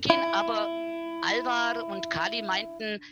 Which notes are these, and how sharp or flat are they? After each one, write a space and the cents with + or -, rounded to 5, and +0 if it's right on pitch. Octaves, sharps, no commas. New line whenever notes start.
E4 +20